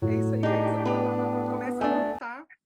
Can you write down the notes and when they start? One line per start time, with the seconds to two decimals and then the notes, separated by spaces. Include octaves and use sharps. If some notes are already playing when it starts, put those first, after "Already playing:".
0.02 A2 F#3
0.43 D4 D#4 G4 G#4
0.85 B3 G4 B4
1.81 A3 D4 G#5